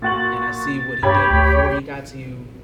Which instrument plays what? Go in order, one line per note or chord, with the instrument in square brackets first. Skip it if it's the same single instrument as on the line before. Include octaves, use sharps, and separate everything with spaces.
[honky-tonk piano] A#2 F#4 F#7 [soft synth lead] A6
[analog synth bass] G2 [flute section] G4 C#5 [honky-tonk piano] G5 B5 G#6
[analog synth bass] D2 [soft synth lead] B6